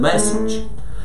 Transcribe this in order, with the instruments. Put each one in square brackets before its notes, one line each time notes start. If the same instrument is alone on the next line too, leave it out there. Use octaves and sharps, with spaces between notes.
[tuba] A2 [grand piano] G#3
[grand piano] A3